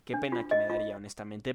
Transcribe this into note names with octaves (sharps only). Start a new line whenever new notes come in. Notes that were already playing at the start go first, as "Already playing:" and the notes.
D4
F4
D#5
F4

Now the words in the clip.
qué pena que me daría honestamente.